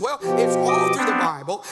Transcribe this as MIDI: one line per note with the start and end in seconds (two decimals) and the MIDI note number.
0.22 0.93 47
0.22 0.93 53
0.22 0.93 67
0.68 0.94 75
0.68 0.94 86
0.98 1.25 59
0.98 1.25 60
0.98 1.25 62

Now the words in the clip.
Well, it's all through the Bible.